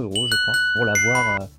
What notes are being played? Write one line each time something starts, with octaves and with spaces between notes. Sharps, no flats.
F#7
F#6
F#6
C7
B5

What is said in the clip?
euros je crois, pour l'avoir